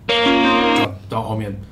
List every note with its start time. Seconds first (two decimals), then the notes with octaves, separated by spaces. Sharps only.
0.09 A#3 A#4 C#5
0.26 C#4 F4
0.44 C4 D#4
0.62 C4